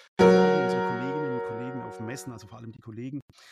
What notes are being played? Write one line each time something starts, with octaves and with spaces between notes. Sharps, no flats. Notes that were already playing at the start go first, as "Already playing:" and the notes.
F#3 A#4